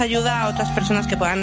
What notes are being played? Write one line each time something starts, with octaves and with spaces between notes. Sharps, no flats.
D3 F5
F5
A#3
F#5
D3 G5
G3
A#3